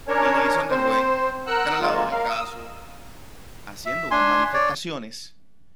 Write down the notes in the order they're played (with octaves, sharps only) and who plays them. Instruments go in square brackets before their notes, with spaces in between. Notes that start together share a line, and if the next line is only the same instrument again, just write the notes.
[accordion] C#4 D4 A#4 C#5
C4 C5
A#4 F#5 E6 F#6
F#3 G#3 A#3 F4
A#4 F5
D#6 E6
[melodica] E5
D4 G#5 C6
C#5 D5